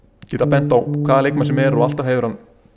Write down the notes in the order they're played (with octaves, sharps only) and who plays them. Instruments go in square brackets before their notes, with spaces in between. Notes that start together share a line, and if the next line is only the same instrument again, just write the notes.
[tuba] D3
D3
D3